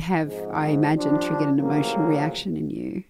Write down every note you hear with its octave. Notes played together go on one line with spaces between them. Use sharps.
F2 G#2
F3 G3 D4
A1 C#3 F3 F#3 A#3